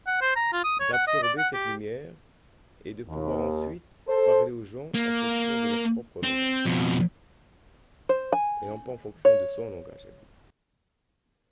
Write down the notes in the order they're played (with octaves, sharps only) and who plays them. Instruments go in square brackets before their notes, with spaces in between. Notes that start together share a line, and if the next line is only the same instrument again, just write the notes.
[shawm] F#5
C5
A#5
F4
D#6
C#5
F#5
D#5
D5
F#5
G4
[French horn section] D#2
A4 C5
[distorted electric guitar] A#3
C4
F2 B2
[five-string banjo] C5
G#5
C#5